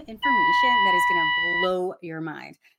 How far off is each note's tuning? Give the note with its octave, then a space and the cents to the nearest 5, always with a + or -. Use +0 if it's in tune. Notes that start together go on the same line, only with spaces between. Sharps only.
B5 -10